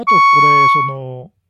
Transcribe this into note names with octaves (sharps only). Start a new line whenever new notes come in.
C#6